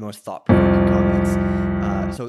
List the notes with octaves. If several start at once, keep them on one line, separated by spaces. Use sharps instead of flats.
C2 F2